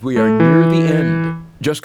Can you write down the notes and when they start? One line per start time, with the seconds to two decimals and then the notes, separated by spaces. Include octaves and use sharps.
0.16 A3
0.40 E3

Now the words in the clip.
We Are Near the End. Just